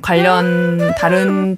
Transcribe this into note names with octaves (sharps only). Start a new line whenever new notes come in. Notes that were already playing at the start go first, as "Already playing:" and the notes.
F#4
G4
A4
B4
D5
E5
D5
C5
B4
D4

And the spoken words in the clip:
관련 다른